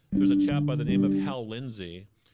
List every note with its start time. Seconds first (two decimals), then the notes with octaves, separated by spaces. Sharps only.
0.12 G3 B3 D4
0.51 D3
0.88 G3 B3 D4